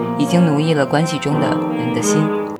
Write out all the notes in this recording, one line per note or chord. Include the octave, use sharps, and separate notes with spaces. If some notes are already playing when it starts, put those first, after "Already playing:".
Already playing: A#2 F3 A#3
C#4
C4
C4
F1 F2 D#3 C4
A#3
G#3